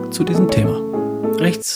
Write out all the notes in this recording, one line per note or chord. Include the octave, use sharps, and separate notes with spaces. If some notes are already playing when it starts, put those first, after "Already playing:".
Already playing: A2 F#3 B3 B4
F#4
G#4
F#2 C#3 E3 A3 A4
C#4 C#5
A3 A4
A2 G#3 C#4 G#4
A3 A4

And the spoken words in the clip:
zu diesem Thema. Rechts